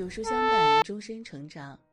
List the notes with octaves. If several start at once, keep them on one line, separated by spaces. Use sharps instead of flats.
A4